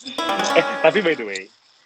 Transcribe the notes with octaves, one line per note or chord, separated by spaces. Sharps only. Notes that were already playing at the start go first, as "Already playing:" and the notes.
E4
G3
G#3
C#4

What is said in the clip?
Eh tapi by the way